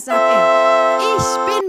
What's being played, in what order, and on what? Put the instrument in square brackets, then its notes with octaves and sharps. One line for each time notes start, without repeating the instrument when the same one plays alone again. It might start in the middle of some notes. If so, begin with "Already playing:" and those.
[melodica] C4 F4 A4 C5 [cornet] E5